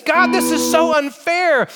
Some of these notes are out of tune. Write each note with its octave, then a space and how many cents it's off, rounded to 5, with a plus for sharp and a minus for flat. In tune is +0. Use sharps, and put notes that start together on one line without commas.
B3 +0 E4 +0 B4 +0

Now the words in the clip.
God, this is so unfair.